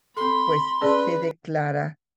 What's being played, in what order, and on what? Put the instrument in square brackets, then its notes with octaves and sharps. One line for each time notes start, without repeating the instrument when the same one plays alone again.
[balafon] C4 A4 [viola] B5 [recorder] C6
[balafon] C#4 G#4 D5 [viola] B4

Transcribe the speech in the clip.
pues se declara